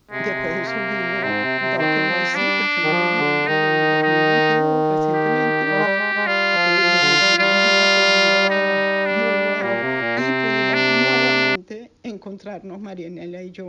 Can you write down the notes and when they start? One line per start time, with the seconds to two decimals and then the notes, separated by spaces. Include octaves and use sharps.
0.11 C3 G#3
0.67 A#3
1.23 G#2 C4
1.42 C3
1.61 C3
1.79 D#3 C4
2.07 F3
2.35 G3 D4
2.83 D#3
2.91 F3
3.18 D3
3.47 D#3 D#4
4.02 D#4
5.14 G4
5.70 G3
5.78 G#3
5.85 G3
5.98 G#3
6.15 G#3
6.26 G3 F4
6.54 F3
6.82 F3
7.01 D3
7.20 G3
7.38 G3 F4
8.50 D#4
9.06 D4
9.62 A#2 A#3
9.81 C3
9.99 A#2
10.17 C3 C4
10.74 D4